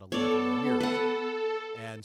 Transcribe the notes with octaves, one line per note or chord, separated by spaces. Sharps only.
B3 A4 C#5 D5
B4 F#5